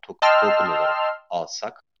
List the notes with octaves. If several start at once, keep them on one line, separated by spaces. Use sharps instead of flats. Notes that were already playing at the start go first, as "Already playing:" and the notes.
D#5 G5 A5 C6 E6 F6